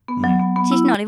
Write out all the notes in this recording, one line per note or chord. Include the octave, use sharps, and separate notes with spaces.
B3
F#3
B3
B3
E4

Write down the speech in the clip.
Mm. Siis ne oli